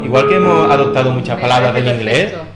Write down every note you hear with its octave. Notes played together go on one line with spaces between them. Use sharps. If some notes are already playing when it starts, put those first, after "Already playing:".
Already playing: A2 E3 A3 D4
G#4
A2 E3 A3 D4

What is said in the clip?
Igual que hemos adoptado muchas palabras del inglés,